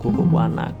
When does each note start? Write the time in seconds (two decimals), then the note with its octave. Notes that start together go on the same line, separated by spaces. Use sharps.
0.09 G#3
0.14 C4
0.19 F#3
0.25 F3
0.30 E3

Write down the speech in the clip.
buku-buku anak